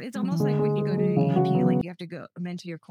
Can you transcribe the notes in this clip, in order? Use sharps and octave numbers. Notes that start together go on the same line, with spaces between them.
G#3
F#3
E3
D3 G#3
G#3
G#4
F#3
G#3
C#3 E3
F#4
F#3 B3